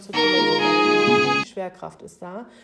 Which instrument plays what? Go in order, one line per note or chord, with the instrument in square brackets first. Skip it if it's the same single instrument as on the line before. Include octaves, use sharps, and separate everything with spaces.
[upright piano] D#3 [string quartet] A#4
[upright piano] G#3 F4
[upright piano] D#3 [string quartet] G#4
[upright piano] G#3 F4
C#3